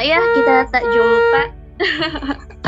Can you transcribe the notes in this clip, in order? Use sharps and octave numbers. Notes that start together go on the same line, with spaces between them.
A#4
A#4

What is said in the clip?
ya kita tak jumpa.